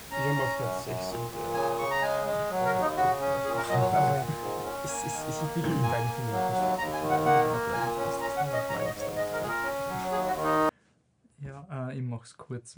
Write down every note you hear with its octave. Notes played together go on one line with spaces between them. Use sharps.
C#4 A#5
C#4
F#2
F#2
A#2
A#2
C#3 G#5
C#3 C#6
A#5
G#3 G#5
G#3
F#3
A#4
D#2
D#4
C#3 F#4
C#4
A#2 G#4
A#4
F#3 D#5
C#5
A#2 F#5
A#2
G#2
C#4
A#3 G#5
D#3
A#3
A#2
A#3 G#5
A#3
F#3
D#2
D#2 A#5
G#5
D#3
F#5
A#3 F#5
A#3
A#2 G#5
C#4
C#4 A#5
F#5
C#4
D#5
G#2 A#5
C#5
D#5
G#2
C#5
G#3 D#5
A#4
A#2 G#4
A#4
C#4
F#3
D#2 G#4
F#4
D#3
D#4